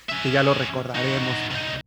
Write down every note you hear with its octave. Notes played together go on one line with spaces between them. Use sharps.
C#4 E5
D#4 F#4
C2 D#4